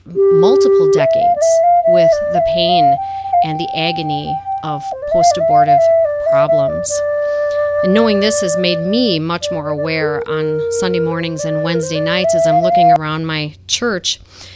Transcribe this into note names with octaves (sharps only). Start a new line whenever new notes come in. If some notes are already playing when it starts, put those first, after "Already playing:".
G4
E5
F5
D5
E5
F5
E5
D5
F5
E5
F5
G5
G5
F5
G5
C5
D5
E5
F5
D5
E5
F5
F5
E5
D5
E5
E5
D5
D5
D5
D5
D5
C5
A4
A#4
A#4
C5
D5
C5
A#4
C5
D5
E5
F5
E5
F5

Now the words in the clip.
multiple decades with the pain and the agony of post abortive problems. And knowing this has made me much more aware on Sunday mornings and Wednesday nights as I'm looking around my church,